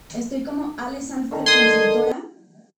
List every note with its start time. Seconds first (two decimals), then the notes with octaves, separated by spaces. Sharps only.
1.31 D3 D#3 A#5
1.46 C6 D#6 G#6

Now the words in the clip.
Estoy como Ale Sanfer Consultora